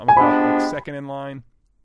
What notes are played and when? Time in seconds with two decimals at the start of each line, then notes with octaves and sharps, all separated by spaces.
0.08 G#5
0.17 F3 G#3 B3 D4 G4 B5